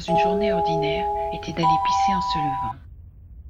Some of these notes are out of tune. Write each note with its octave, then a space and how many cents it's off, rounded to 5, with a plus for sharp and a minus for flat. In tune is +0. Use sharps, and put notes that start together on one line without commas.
G#4 -30 E5 +0 G#5 +0
G5 +0 B5 +0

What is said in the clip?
une journée ordinaire était d'aller pisser en se levant.